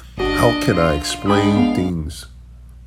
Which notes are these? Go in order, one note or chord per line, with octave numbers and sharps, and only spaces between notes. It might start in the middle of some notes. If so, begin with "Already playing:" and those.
G1 D4 F#4 D#5
F4
G#3 D4 G5 B5 D#6
B3 F5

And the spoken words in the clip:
How can I explain things